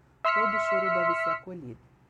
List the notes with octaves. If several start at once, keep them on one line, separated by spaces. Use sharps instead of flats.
E5 C6 E6 F6 B6 C#7